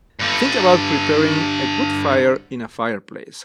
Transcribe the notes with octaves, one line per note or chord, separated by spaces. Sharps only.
G2 D3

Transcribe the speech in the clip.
Think about preparing a good fire in a fireplace.